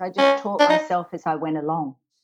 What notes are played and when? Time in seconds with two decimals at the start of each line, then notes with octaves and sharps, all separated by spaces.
0.18 C#4
0.60 D4
0.70 D#4